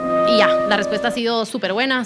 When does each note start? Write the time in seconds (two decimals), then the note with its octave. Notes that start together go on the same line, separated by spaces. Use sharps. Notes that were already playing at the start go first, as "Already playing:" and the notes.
Already playing: F3 C4 D#4 D#5
0.55 D5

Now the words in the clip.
y ya, la respuesta ha sido súper buena.